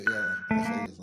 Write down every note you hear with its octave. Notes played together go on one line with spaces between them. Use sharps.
F#6
A3
A#3